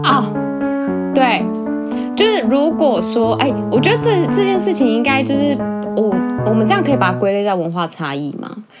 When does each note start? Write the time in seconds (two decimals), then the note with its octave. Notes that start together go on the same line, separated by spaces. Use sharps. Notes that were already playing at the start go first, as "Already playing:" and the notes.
Already playing: D3
0.08 G#3
0.35 C#4
0.61 C#4
0.87 F#3
1.13 D4
1.39 A3
1.66 D4
1.92 B3
2.18 B3
2.45 B3
2.71 A3
2.97 A3
3.23 A2
3.49 G#3
3.76 D3
4.02 D3
4.28 B3
4.55 G#3
4.81 D4
5.07 A2
5.33 G#3
5.59 G#3
5.86 G#3
6.12 B3
6.38 B2
6.65 A3
6.91 B2